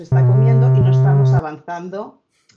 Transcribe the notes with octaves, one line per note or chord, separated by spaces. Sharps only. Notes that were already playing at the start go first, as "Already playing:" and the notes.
C3
B2
C3
B2
C3
C#3
C3